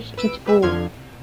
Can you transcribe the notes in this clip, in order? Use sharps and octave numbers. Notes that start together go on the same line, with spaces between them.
B4 E6 D7
G4 B4 E5
F2 D3 F3 C6 F6 G#6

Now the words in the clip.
que tipo,